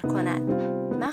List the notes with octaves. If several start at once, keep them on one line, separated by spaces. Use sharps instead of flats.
C3 D#3 B3 D#4
G3 C4 F4
D#3 B3